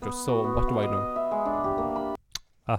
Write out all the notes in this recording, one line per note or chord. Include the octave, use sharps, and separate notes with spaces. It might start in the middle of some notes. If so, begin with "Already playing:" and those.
B3
F#4
B3
F5
D#5
E5
G#3
D4
G4
A#3
B5